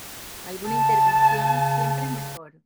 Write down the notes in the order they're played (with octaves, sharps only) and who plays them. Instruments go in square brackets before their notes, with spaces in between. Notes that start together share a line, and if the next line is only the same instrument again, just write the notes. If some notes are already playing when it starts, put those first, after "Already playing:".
[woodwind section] C#3 [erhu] A5